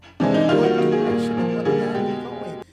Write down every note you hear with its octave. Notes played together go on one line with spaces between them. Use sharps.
C3 E3 G#3 D4
D#4
D#3 G3 A#3 F4
F#4
D#3 F#3 A#3
G#4
A#2 G3 A#3
A#2 F3 A#3
D3 G3 A#3 G#4
B2 G#3 G4